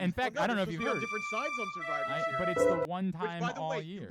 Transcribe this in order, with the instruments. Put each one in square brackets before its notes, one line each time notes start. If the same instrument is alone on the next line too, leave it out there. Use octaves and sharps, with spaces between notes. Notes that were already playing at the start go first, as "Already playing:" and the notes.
[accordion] D6
E5
[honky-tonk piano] B4 C5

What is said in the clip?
In fact, Well, I don't know if you've supposed to be on heard, different sides on Survivor I, Series. but it's the one Which, time by the all way, year.